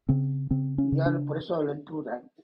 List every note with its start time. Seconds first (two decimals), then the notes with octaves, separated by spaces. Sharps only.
0.09 C#3 C4
0.51 C#3 C4
0.78 C#4
0.92 C#3
1.06 D4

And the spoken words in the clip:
Y por eso hablo en plural.